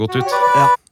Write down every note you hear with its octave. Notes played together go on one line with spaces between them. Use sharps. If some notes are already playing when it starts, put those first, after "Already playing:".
F#4
G4
C#5
B4 D5
B4 D5